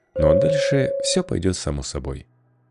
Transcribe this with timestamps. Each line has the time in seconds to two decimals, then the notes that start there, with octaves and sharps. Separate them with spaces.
0.16 C5 C#5